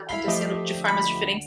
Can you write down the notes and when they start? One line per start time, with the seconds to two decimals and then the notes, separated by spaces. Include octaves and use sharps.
0.09 E4 F5 B5 C7 G7
0.27 F3 A3 G4 D#5 E5
0.85 B5 C6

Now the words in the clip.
acontecendo de formas diferentes